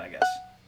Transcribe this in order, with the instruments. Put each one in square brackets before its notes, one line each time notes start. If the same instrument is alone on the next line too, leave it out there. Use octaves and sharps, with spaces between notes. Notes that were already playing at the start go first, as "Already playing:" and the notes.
[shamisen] F#5